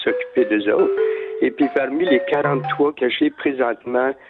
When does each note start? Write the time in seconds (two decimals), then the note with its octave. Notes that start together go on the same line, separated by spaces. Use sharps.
0.08 B4
0.37 C5
0.79 G4
0.97 A4
1.62 F5
2.07 C#5
2.44 D3
2.64 G5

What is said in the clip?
s'occuper d'eux autres. Et puis, parmi les 43 que j'ai présentement